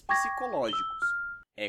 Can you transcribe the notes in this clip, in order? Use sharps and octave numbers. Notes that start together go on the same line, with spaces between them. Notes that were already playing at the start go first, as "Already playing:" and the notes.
G5 C#6 D6 G#6 A#6
E6 G7
F6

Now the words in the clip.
psicológicos. É